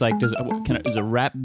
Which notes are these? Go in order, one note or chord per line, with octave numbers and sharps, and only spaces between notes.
G#3
F6
E5
A3
D#2
D5
F#5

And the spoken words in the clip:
Like, does can is a rat